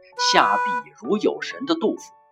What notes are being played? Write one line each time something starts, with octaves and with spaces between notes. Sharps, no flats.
B4